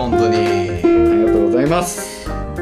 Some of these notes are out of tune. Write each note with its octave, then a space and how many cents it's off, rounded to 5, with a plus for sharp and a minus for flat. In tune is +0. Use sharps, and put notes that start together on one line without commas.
F4 +5
F4 -45